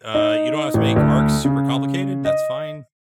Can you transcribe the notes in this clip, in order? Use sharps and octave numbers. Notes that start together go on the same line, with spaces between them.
D#4
A1
D2
C#3
D#5